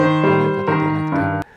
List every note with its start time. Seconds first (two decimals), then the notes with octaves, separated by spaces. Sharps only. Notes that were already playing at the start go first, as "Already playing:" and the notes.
Already playing: D#3 C5
0.23 G3
0.67 D#3 A#4
1.12 G2